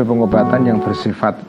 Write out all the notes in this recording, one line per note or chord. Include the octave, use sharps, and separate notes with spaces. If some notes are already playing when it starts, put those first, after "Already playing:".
F#4
A2 F#3 B3 F#4
A4
F#4
F#4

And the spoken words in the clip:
pengobatan yang bersifat